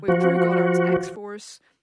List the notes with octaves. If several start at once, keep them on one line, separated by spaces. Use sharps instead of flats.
F3 F#4